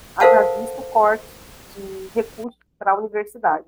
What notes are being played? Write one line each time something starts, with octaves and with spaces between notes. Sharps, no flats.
A4 A#4 C5 F5 F#5 A5